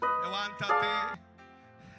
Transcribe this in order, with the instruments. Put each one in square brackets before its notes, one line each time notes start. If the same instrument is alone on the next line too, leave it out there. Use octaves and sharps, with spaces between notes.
[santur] B4 D#5
G#4 D5 F5 A5